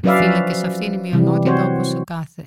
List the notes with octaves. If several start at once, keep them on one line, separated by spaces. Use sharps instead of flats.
F#3 C#4 B4 D5 E5 F5
F3
C3 E3 G3
C4 F#4 C5 C#5